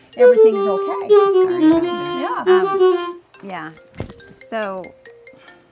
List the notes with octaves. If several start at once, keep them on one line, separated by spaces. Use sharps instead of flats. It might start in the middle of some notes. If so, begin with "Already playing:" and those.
B4
A4
G4
G#4
G4
F#4
F4
D#4
E4
F4
F#4
G4
F#4
F4